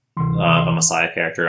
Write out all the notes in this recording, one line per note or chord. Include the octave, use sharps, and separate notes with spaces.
D2 C3 E3 C6
D2 C3 E3 C6
C6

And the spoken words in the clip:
uh, a Messiah character.